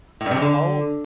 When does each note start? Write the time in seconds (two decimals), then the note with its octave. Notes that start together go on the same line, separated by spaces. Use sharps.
0.21 A2
0.26 G2
0.31 C3
0.36 F2
0.41 D3